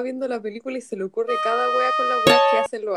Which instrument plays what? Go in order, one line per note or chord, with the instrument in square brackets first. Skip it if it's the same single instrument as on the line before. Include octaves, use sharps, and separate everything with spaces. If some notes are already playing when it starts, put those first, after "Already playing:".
[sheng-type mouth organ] D#5
[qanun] C#5 A5